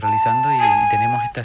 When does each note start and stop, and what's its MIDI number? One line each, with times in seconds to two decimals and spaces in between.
0.03 0.83 81
0.60 1.27 80